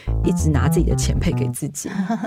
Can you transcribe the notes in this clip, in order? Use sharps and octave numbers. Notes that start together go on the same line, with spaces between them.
A1
F3
E2
F2
E3
A#1
C3
C2
F1
B2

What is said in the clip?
一直拿自己的钱配给自己，